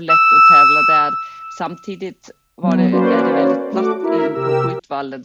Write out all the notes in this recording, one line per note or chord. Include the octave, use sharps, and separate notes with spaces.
E6
F#3 B3
A#3 C#4 F#4 B4 C5 D5
A3 F#4 D6
E4 A#4 E5
C3 G4 A#4 E6